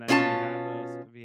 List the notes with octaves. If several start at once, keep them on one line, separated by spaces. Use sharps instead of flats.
B2 C#4 F4 G4 A5